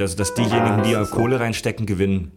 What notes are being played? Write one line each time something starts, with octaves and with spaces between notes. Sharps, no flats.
B4
F3 G3 D#4 E4 F#4 G4
F4 F#4 G#4 C5 F5 A#5
C4 E4 F#4 G4 B4 C5
E6
G5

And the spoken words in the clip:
Also, dass diejenigen, Ja, die das ja ist Kohle reinstecken, gewinnen.